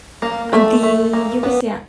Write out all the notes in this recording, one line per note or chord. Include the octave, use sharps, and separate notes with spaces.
A#3
A3
A3
A#3
B3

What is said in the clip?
anti... yo qué sé,